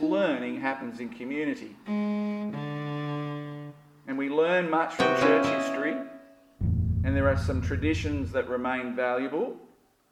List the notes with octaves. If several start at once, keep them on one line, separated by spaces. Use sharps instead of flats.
D#4
G#3
D3
C3 B3 F#4 G5
C#4 E4 F4 B4
E4 D#5
F#1 E2 A2